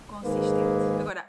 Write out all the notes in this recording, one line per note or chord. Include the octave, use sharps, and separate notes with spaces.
G#2 D#3 G#3 A#3 G#4 B4